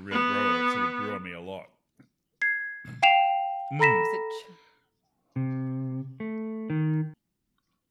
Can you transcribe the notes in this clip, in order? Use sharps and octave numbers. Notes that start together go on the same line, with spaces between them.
B3
G#6 C7
F5 G5 C7 E7 F7
A4 A#5 B5 A#6 B6 E7
C3
A3
D#3